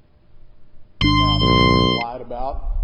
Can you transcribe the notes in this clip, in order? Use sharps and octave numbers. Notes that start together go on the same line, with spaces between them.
G#1 D4 C6
B1